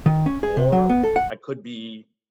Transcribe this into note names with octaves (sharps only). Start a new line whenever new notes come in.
D#3
C#4
G#4
C3
F#3
B3
A4
F#5